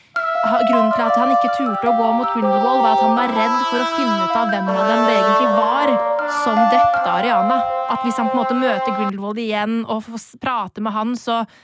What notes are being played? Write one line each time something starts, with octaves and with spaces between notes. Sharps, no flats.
E5 F6
F5
F5
C6
D5 F6
F5
F5
F6
G4 E6
F5
A#5
E6
G4 C5
A#5
A#5
C5
E4 E6
A5
E6
G6
E6
E6
F5
G6
A3 D5
D5
D5
D5
A#3 D5
C6
D5
D5
D4 F6
D6
F5
F5
C4 F6
F5
F5
F5
C5
C6
G5
C5
C6
C5
C6